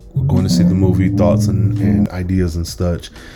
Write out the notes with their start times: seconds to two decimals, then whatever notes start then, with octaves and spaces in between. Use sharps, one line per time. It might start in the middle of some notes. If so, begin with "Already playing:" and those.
0.16 C#3
0.33 B3
0.50 F3
0.67 D4
0.83 A2
0.99 D4
1.15 G#3
1.33 A2
1.49 A2
1.66 D4
1.83 G#3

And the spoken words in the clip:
going to see the movie, thoughts and, and ideas and such.